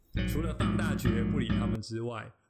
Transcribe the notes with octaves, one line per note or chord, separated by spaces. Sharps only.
A#1 G#2 F#3
A#1 G#2 F#3
A#1 G#2 F#3
A#1 G#2 F#3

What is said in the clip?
除了放大绝不理他们之外，